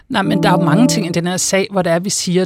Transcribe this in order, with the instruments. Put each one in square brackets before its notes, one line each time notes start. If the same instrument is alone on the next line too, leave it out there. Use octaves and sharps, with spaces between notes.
[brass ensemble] E3 D4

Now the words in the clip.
Nej, men der er mange ting i den her sag, hvor der er, vi siger